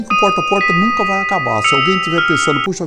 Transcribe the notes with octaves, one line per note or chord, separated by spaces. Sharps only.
D#6 D#7
B6
E6 C#7 F7
F6